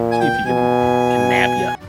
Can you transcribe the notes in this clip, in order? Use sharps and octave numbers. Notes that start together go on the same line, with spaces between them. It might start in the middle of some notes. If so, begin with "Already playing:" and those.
Already playing: A#2
G#5
G5
B2 G#5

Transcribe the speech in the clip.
See if he can can nab you.